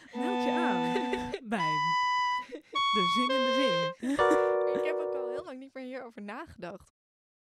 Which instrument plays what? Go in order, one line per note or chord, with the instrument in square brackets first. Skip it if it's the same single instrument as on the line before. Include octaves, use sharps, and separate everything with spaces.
[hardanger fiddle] B3 A5
[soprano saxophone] B5
C#6
C5
[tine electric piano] F#4 A#4 B4 D5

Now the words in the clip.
Meld je aan bij De Zin in de Zin. Ik heb ook al heel lang niet meer hierover nagedacht.